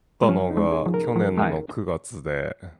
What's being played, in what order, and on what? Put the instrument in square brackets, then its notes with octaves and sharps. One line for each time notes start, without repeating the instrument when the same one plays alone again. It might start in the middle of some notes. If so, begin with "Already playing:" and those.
[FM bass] G#3
[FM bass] F3 [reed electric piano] C#4
[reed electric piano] D#4
[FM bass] G#3
[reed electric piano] G#4
[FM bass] F3
[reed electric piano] A#4
[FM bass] F3
G#3